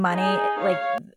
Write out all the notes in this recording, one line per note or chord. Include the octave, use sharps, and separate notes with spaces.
D#4 G#4
C#5 F5